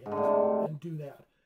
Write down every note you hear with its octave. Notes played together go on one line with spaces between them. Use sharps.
G#2
D3
A2
C3